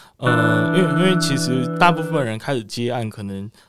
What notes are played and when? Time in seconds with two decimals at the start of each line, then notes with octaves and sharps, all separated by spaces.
0.27 E3 D4